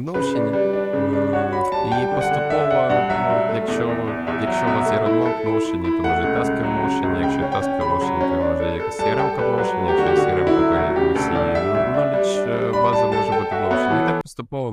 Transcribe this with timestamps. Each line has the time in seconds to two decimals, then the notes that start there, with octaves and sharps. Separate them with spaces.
0.14 C#3 B4
0.35 D4
0.53 G3
0.73 D4
0.93 C#3
1.13 D4
1.33 F#4 C#5
1.53 F#4 B5
1.72 G3 A5
1.92 G3 G5
2.12 D3
2.21 F#5
2.31 D3
2.50 D4 E5
2.71 D4 F#5
2.90 G2 F#5
3.09 F#3 E5
3.30 G2
3.49 A3
3.68 E2
3.88 E2
4.08 E2
4.27 E2 E5
4.47 F#3
4.67 B2 E5
4.86 A3
5.06 E4
5.26 A4
5.46 E4
5.65 E4
5.84 E4
6.04 A3 F#5
6.24 C#2
6.44 C#2
6.63 F#3
6.84 C#3
7.03 C#2
7.22 C#3 G5
7.42 C#4
7.52 G5
7.62 C#4
7.81 C#3 B5
8.01 F#3
8.21 C#4
8.41 D4
8.60 A4
8.80 A4
8.99 G3 A5
9.19 A4 G5
9.39 G3 B4
9.58 F#3 B4
9.78 A3
9.88 G4
9.98 D3 F#4
10.07 G4
10.17 D3 F#4
10.37 D3
10.47 E4
10.56 F#3
10.76 D2 F#4
10.96 C#3 G4
11.15 D2 A4
11.35 D2 D5
11.55 G3 E5
11.74 D2 E5
11.94 D4
12.14 G3
12.34 D4
12.53 G3
12.73 D4 B5
12.93 G3 A5
13.12 A4 A5
13.32 A4 G5
13.51 F#4 E5
13.71 B3 C#5
13.90 E3 A4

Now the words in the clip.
Notion. І поступово, ну, якщо якщо у вас є roadmap в Notion, то може і таски в Notion, якщо є таски в Notion, то може є якась CRM в Notion, якщо є CRM, то і усі knowledge е, база може бути в Notion. І так поступово